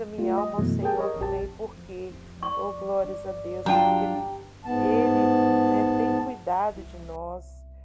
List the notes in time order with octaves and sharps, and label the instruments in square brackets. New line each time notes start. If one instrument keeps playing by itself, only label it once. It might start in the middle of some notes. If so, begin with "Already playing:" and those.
[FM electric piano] A3 F4
D#5
F#2 B2 E3 F#3 A3
G4 G#4 A#4 G5 A5
A#4 C#5 D#5
A#1 G4 A5
[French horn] D5 [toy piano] C#6
[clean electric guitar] F#3 D4 F4 [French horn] G4 [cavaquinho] G5 [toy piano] A5 A#5
[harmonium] G#2 B3 A5